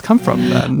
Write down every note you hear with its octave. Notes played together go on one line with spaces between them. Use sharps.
B2 F#3 F5 G5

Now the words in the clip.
come from then?